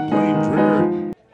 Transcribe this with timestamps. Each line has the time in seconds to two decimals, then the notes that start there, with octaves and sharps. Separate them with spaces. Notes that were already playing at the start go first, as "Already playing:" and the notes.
Already playing: D#3 F#5
0.11 G#3 B3 D#4
0.34 D#3
0.56 G#3 B3 D#4
0.79 F3